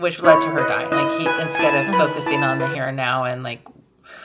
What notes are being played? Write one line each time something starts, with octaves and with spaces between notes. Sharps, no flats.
E4 C#5
B4 D#5
E4 D#5
B4 G#5
G#5
E4 A5
B4 B5
E4 A5
B4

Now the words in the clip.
which led to her dying. Like he instead of Mhm. focusing on the here and now and like